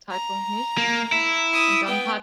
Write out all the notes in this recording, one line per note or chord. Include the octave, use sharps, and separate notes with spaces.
A#5
A#3
E4
D#6
B3 G5